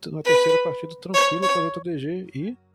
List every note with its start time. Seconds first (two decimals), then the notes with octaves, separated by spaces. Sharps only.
0.24 B4
1.14 C#5
1.43 C#5